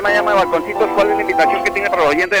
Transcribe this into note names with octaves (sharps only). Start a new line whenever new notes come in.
F3 A3 C4 F4 A5
B5
G3 B3 E4 A5
G5
G5
A3 C4 F4 F5
F5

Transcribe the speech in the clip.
me llama de Balconcitos. ¿Cuál es la invitación que tiene para los oyentes